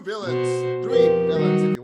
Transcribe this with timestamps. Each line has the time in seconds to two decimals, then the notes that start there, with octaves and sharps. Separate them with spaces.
0.24 B2 F#4 C5
0.90 F2 F3 G4 A#4 B4
1.36 D#3 F#3 G3 D#4 F#4